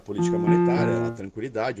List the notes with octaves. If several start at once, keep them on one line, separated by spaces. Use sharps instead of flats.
F3
F3
A#2